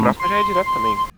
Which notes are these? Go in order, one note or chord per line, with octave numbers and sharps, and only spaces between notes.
C6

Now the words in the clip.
próximo já é direto também.